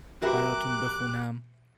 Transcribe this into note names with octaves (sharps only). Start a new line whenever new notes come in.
F#2 F#4 G4 A#4 B4 E5 D6 F#6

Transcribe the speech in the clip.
براتون بخونم.